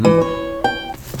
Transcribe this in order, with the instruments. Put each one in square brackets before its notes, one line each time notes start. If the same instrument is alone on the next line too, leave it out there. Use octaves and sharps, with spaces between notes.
[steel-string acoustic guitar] E3
C#5
G5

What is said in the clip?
Mm-hmm.